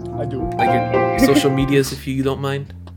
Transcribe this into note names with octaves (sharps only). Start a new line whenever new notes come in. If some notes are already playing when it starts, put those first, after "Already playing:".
Already playing: A#2 F3
A#2
F3
G5
A#2 C5 F5
F3 G4 C5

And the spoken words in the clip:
I do. Like your social medias, if you don't mind.